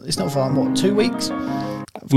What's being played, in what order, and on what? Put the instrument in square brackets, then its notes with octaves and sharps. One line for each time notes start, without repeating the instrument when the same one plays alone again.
[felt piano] C#3 C#4 [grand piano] G#4
[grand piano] G3
[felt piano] C3 C4 [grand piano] D#3
[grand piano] G#3
G3
A#3
D#4
C#5
[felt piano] G#2 G#3 [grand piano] C#3
[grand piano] C4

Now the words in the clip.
it's not far. What, two weeks to